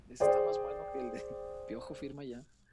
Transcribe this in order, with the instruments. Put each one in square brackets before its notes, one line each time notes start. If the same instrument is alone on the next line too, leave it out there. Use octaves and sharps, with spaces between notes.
[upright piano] G#4 C5 D5 G5